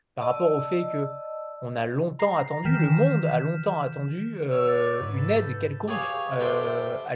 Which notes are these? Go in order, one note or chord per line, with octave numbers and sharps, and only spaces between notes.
D5 D#5 A5 E6
A#5 A#6 C7
D#3 E3 F6 G6 B6 E7
C#5 E6
D5
G#2 B4
A4
G6
G4 G#4 B4 C#5 F5 G#5
G4 A4 B4 C5 E5 G5